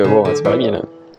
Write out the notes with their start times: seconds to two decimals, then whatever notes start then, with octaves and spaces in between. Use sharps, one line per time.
0.04 C#3
0.25 D3
0.45 E3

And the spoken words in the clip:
bon, c'est pas la mienne. hein.